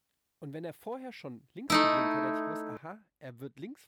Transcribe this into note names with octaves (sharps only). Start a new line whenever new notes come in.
A3 D#4 E4